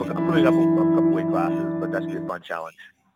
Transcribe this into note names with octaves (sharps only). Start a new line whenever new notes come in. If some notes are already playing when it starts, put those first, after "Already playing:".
Already playing: F#2 E3 D4
E4
E4
E4
D4